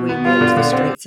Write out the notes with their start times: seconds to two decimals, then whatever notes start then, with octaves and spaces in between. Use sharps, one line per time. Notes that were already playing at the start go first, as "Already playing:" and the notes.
Already playing: B2
0.09 B3
0.25 G3 F4
0.41 D3
0.57 D3
0.73 C4